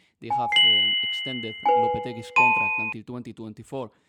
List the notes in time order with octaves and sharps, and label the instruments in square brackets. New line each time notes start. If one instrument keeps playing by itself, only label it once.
[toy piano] G#5
[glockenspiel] C7 F#7
[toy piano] B4 G#5
[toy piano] A5 C6 [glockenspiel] D#7